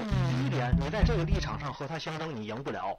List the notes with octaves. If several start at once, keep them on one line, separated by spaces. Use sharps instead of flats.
C3
E3
D#3
D3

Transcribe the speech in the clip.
嗯。第一点，你在这个立场上和他相争，你赢不了。